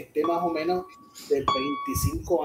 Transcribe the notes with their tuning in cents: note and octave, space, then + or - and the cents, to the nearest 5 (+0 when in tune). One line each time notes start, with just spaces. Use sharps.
C#6 +40
C#6 +25